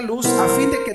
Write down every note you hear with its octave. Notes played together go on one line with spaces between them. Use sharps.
C2 B3 E4 A#4 C5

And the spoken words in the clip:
luz, a fin de que